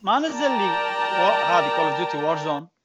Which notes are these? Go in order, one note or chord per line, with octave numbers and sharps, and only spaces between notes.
A#4 D5 G5 A5 A#5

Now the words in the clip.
ما نزل لي و... هذه كول اوف ديوتي وور زون